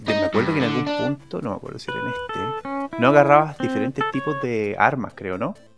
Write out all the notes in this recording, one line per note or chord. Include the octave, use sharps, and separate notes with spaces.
D#4
G2
D3
D4
B4
A4
C#4
E4
C4
A4
C#5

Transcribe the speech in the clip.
me acuerdo que en algún punto, no me acuerdo si era en este, no agarrabas diferentes tipos de armas, creo, ¿no?